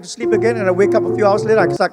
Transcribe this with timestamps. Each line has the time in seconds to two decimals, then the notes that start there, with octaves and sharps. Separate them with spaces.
0.23 F4
0.32 A#2 F#4
0.58 F#3
0.83 C4 F4
1.05 A4
1.08 A#2 F#4
1.34 C#3 A4
1.47 A4
1.59 C#3 F4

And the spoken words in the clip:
to sleep again and I wake up a few hours later, I start